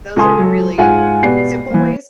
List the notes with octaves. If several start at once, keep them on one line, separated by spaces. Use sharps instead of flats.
C#2 A4 G#5 C6 D#6
F#3 A4
G#2 F4 F#5 G#5
B2 G4 B4 D5 C7
E3 A#3